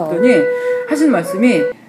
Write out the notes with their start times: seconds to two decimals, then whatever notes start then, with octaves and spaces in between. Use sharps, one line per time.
0.11 B4
0.87 A#4
0.96 B4
1.06 C5
1.24 C#5
1.35 C5
1.43 B4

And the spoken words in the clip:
그랬더니 하신 말씀이